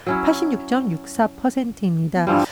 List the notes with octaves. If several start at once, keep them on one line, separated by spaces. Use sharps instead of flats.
F#3 C#4 E4
G2 E3 F3 G3